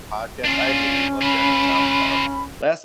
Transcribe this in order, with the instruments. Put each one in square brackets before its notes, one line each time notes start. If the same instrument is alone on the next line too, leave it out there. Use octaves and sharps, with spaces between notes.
[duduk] C#4 [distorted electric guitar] D4 F4
[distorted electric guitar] F4 B4 [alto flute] B5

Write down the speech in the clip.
podcast, I haven't even looked at our SoundCloud. Last